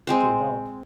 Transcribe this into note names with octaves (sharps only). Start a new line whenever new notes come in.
G#3 C4 C5